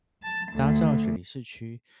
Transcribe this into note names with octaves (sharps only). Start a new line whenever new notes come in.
A5
D2